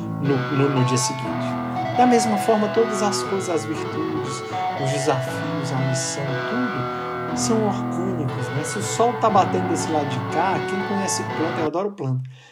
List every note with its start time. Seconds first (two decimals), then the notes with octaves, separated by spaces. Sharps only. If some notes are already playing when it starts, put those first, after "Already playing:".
Already playing: E3 A3 E4
0.25 F#4 B4
0.76 E5 A5
1.25 B2 B3 E4
1.76 F#5
1.85 E5
1.95 C#5 F#5
2.26 B4 E5
2.76 F#4 B4
3.26 A2 A3 E4 A4
3.77 F#4
3.85 A4
3.94 F#4
4.16 F#4
4.27 A4
4.52 C#5 F#5
4.70 C#5
4.77 B4 E5
5.27 E3 C#4 E4 B4 E5
5.77 B4 E5
6.28 F#4 B4
7.28 B2 B3 E4
8.28 A4
8.38 B4
8.47 A4
8.56 B4
8.66 A4
8.75 B4
8.83 A4
9.29 A2 F#3 A3 C#4 F#4
9.79 A4
10.30 F#4
10.55 F#4
10.80 A4
11.30 B2 A3 E4 F#4 B4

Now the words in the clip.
no, no, no dia seguinte. Da mesma forma, todas as coisas, as virtudes, os desafios, a missão, tudo são orgânicos. Né? Se o sol está batendo desse lado de cá, quem conhece planta, eu adoro planta,